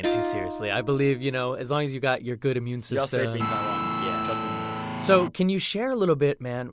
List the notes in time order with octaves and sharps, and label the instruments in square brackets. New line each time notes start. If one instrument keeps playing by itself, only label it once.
[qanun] D#4 F4 D6
[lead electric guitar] E2 A2 [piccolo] E6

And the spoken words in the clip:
it too seriously. I believe you know, as long as you got your good immune system, You're safe in Taiwan. Yeah. Trust me, bro. So, can you share a little bit, man?